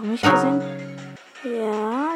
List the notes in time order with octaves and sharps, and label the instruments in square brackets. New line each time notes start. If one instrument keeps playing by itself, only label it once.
[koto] C#3 F#3 D#4 A#4 F#5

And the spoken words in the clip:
auch mich gesehen. Ja,